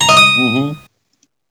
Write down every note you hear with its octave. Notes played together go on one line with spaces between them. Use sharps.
A#5
D#5
D#6